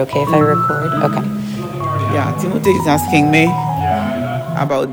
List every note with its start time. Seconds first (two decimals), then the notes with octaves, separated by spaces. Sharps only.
0.13 A#2 B5
0.27 F#3 C#6
0.41 A#2 E6
0.55 C#3 E6
0.68 C#3 F#6
0.82 C#3 E6
0.97 G#3 D#6
1.11 G#3
1.25 G#3
1.39 C#3
1.53 C#3
1.66 C#3
1.80 G#2 C#6
1.95 G#2
2.09 E3
2.22 D#3
2.37 G#3
2.52 D#3
2.65 F#2 B5
2.79 B3 A#5
2.93 F#2 G#5
3.07 F#3 F#5
3.21 A#2
3.35 A#2
3.47 D#3 B5
3.58 A#5
3.64 D#3
3.69 G#5
3.77 F#2 F#5
3.91 G#3 E5
4.05 B3
4.20 B2
4.34 C#3
4.48 E3